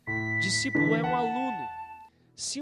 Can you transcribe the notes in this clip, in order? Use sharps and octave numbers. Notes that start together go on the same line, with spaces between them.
A2 B6
D3 E3
F#5 A5